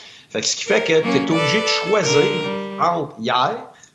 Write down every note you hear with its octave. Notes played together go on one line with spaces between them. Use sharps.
A#4
F#3 A#3 C#4
A4 B4 D5
A4
D3 A#4
G3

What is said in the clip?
Fait ce qui fait que tu es obligé de choisir entre hier